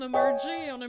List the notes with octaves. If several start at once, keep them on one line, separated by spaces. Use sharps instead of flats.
C#5 D#5 G5 G#5 C#6